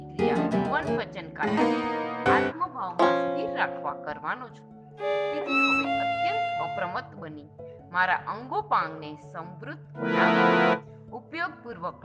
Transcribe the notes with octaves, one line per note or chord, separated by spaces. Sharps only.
A#3 B3 G4 G#4
D#3 F3 A3 C#4 D4
C3 E3 G3 B3 C4
D#3
C#3 E3 A#3
A2 G#3
A#3 B3 D#4
G1 G3 C4 F#5
F3 C#4
G#4 D5
C#4 E6
F5
F3 A3 B3 E4 A#4 B4